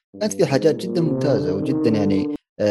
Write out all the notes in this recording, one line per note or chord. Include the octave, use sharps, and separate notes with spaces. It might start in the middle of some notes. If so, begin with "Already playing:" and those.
G2
G#2
A#2
C3
D3
D#3
D3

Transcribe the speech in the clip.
كانت في حاجات جدا ممتازة وجدا يعني آه،